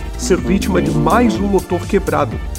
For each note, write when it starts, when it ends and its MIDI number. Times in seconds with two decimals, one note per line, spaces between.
0.21 0.38 47
0.44 0.54 46
0.58 0.72 32
0.74 0.93 37
0.94 1.05 46
1.10 1.22 37
1.24 1.38 45
1.39 1.47 33